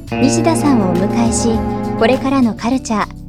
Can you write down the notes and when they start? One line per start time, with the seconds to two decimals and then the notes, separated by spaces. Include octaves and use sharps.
0.12 A#2
0.54 G#3 C4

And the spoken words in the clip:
西田さんをお迎えしこれからのカルチャー